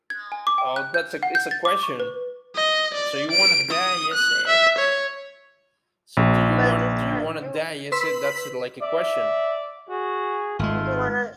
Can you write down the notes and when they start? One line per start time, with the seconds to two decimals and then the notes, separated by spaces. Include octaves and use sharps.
0.10 G#6
0.32 G#5
0.47 D6
0.58 G5
0.76 F#6
0.94 G6
1.23 F#5
1.35 G6
1.51 A6
1.65 D6
1.83 C#6
2.00 B4
2.55 D#5
2.94 D5
3.32 D7
3.71 D#6
4.14 F#6
4.48 E5
4.79 C#5
6.17 A#1
7.92 B4 C6 E6 B6
8.82 D5 E5
9.89 F#4 G#4
10.59 G#1 G#3 A3 F4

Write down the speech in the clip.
no. Oh, that's a it's a question. So you want to die? Yes, eh? So do you But want do you want to die? Yes, eh? that's like a question. You wanna